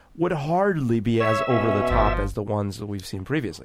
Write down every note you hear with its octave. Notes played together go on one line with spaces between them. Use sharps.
C#5 E5
B2 C#4
G1 F3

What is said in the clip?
would hardly be as over the top as the ones that we've seen previously.